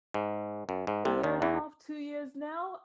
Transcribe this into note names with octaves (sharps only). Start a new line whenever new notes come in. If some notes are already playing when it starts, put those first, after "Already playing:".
G#2
F#2
G#2
C2 C3
D#2 D#3
E2 E3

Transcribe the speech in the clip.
a year and a half, two years now.